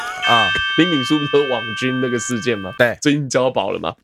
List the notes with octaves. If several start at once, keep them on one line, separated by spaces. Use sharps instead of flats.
D6 G6 A6 C#7 E7 G7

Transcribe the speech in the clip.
啊， 林炳书不是网军那个事件吗？对，最近交保了嘛。